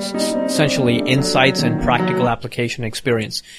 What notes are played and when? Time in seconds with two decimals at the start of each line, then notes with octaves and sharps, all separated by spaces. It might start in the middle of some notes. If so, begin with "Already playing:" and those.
Already playing: G3
0.14 D#4
0.35 C4
0.56 D4
0.76 G3
0.97 A3
1.18 F#3
1.38 F#3
1.59 D#3
1.78 A#3
1.99 F#3